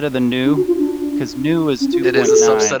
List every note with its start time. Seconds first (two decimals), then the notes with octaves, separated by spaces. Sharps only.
0.45 D4
0.56 F#4
0.67 F4
0.79 D4
1.80 C#4
1.92 F4
2.03 F#4
2.14 G#4
2.26 A4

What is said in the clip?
you, of the new? Because new is two. It is a subset